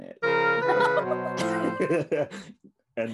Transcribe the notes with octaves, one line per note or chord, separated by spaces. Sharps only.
C#3 F3 A#4
C#3 E3 B4
B2 F#3 C5
A2 F3